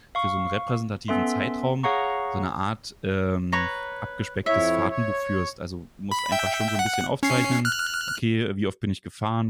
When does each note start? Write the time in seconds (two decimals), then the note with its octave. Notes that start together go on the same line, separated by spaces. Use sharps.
0.15 F5 C#6
1.08 B3 C#4 A4 E5 C6
1.83 G#4 C#5 F5 F#5 A#5 C#6
3.52 B4 C#5 A#5
4.46 F2 E4 C#5 E5
4.89 C#5
6.11 B5
6.32 E5 G5
6.79 F#5
7.23 C#4 C7
7.65 F6 F#6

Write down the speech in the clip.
für so einen repräsentativen Zeitraum so eine Art ähm, abgespecktes Fahrtenbuch führst. Also du musst einfach schon so ein bisschen aufzeichnen, okay, wie oft bin ich gefahren,